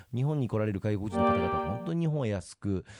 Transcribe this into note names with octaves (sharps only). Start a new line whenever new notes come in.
A#3 G4 D5 G5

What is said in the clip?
日本に来られる外国人の方々、本当に日本は安く